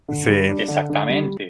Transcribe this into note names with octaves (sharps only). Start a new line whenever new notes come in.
D3
G3
D4
D3
D3
G3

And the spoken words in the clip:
Sí. Exactamente.